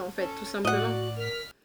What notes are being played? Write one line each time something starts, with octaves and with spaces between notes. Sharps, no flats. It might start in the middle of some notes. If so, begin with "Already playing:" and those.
C#4 A4
A2 F#4 D5 D#5 F#5 F#6
A#4 F6 B6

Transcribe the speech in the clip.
en fait, tout simplement